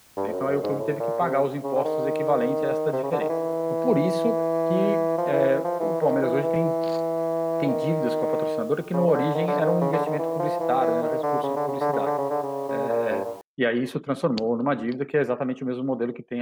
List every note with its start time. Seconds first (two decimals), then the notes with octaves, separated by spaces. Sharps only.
0.17 G2
0.28 F2
0.33 F#2
0.48 F#2
0.64 G#2
0.79 A2
1.00 A#2
1.21 C3
1.64 C#3
1.76 D3
1.85 D#3
2.93 C3
3.03 C#3
3.12 D3
3.21 D#3
3.30 E3
5.18 F3
5.33 E3
5.50 E3
5.65 F3
5.80 E3
6.01 D#3
6.22 E3
6.43 E3
7.64 E3
7.68 D#3
8.93 C#3
9.07 D#3
9.14 D3
9.35 D#3
9.47 D3
9.61 D#3
9.81 C#3
9.93 D3
10.06 D#3
10.19 E3
10.40 F3
10.60 E3
10.81 E3
11.02 D#3
11.23 D3
11.43 C#3
11.56 D3
11.68 C#3
11.81 D3
11.93 C#3
12.06 D3
12.18 C#3
12.31 D3
12.43 C#3
12.69 C#3
12.89 A#2
13.10 G2
13.25 A#2